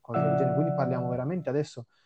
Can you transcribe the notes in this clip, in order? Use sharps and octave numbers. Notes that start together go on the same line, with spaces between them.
C#3 F3 D5 E5 F#5 E6